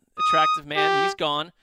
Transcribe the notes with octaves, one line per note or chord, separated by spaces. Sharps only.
D#6
G4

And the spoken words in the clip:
attractive man, he's gone.